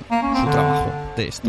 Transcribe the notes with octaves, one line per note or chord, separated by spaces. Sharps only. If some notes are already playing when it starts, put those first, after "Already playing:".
A#3
C#4
C4
D3